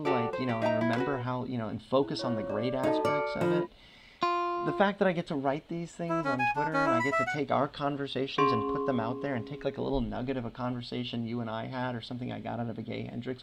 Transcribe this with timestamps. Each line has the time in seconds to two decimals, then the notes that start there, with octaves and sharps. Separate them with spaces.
0.05 F#4 G4 A4 D5
0.33 C5
0.49 G4
0.62 D#4 E5 G5 A#5
0.81 E4
0.96 F#4 G#4 B4
2.03 E4
2.19 C4 F4 C#5
2.50 D5
2.83 D#4 F#4 A4 A5
3.05 D5 F6 C#7
3.41 F3 F4 B5
4.23 F4
6.09 E4
6.24 C#4
6.39 G#5
6.56 D4
6.73 C#4
6.86 E4
7.00 B5
7.12 E5
7.27 F#5
8.38 C#4 G#4 C6 C#6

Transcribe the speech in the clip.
Like you know and remember how you know and focus on the great aspects of it. The fact that i get to write these things on twitter and i get to take our conversations and put them out there and take like a little nugget of a conversation you and i had or something i got out of a gay hendricks